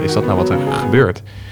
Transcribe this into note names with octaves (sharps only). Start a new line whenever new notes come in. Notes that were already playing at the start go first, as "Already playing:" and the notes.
Already playing: D#3
F#4
B3
F#3
C#3
G#4
B3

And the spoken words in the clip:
is dat nou wat er gebeurt?